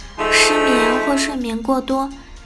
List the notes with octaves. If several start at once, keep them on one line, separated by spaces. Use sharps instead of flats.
F3 G#3 A3 D#4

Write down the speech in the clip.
失眠或睡眠过多，